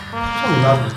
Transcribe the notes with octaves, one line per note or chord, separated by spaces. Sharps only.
A#3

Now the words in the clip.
ことになる